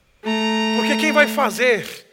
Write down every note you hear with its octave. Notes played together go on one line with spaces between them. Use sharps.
A3 A#5